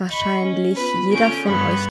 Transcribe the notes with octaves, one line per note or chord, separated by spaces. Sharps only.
D#5 B5 C#6
C#4
B3 F4 B4 B5
D3 G#3 C#4 G6 D7
G2 G3 B3 B5 C#6